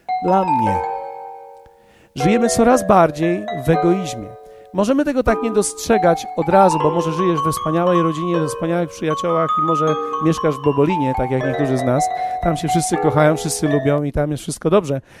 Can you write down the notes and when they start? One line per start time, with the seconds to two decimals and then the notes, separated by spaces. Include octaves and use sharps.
0.09 F#5
0.28 A#5
0.43 A#5
0.48 A5
0.66 F4 A#4 C#5 G5
0.75 G#5
0.84 G5
2.20 F#4 B4 F#5
2.45 E5
2.71 D5
3.23 D#5
3.48 F5
3.73 F4 A4 C#5 F#5
5.27 D4 F4 A4
5.93 F#5
6.04 G5
6.42 G#5
6.51 A5
6.61 A#5
6.71 B5
6.80 F#4 B4 C6
6.99 C6
7.19 C#6
7.37 C#6
7.57 D6
7.87 C6
7.95 C#6
8.34 F4 A#4 C#5 C6
9.10 C#6
9.29 D#6
9.49 D#6
9.68 D#6
9.87 D4 G4 A#4 D6
10.13 C#6
10.38 C6
10.64 B5
10.90 A5
11.14 G5
11.40 F#4 A#4 C#5 D#5
11.54 F5
11.59 E5
11.79 F5
11.98 F#5
12.10 F5
12.17 F#5
12.43 F5
12.68 F#5
12.94 D#4 G#4 B4 G5
13.20 F5
13.66 D#5
13.71 E5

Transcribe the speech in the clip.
dla mnie. Żyjemy coraz bardziej w egoizmie. Możemy tego tak nie dostrzegać od razu, bo może żyjesz we wspaniałej rodzinie, ze wspaniałych przyjaciołach i może mieszkasz w Bobolinie, tak jak niektórzy z nas. Tam się wszyscy kochają, wszyscy lubią i tam jest wszystko dobrze.